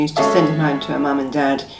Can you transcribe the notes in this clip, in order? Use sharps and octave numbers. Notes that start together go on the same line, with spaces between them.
G#3 C#4 G#4 A4 C#5 E5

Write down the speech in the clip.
used to send them home to her mum and dad.